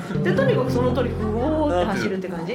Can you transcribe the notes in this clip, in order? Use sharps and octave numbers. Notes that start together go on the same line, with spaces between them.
D3 G3
C3 A#3 C4
F1